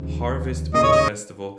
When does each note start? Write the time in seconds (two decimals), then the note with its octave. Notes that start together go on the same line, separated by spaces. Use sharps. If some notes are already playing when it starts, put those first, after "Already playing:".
Already playing: D#2 C#3 F3 C#4
0.74 D#2 C#3 A#3 D#5
0.83 C#5
0.92 D#5